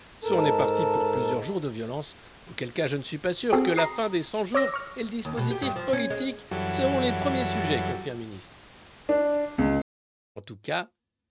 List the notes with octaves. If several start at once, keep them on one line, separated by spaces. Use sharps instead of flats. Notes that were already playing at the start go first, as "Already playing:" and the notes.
G#2 A4 A#4 A5
C4 F#4 G#4 A4
A#5 D#6 C7
C#5 D6 E6 A#6
C#6 F6
D#2
B2
G4
G2
F3
C#4
G#3
F#2 E3 F#3 G3 A4
D4
C#2